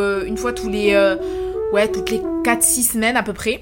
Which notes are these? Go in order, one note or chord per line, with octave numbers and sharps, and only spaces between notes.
F#4
E4
F#4
A4
F#4
E4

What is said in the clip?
une fois tous les... ouais, toutes les 4-6 semaines à peu près.